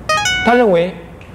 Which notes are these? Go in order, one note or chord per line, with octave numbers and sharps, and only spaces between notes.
D#5
G#5
F#5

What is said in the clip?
他认为